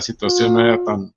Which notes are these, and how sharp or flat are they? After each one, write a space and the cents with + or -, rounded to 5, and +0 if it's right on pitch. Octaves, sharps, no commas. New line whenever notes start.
F4 +35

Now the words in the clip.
situación no era tan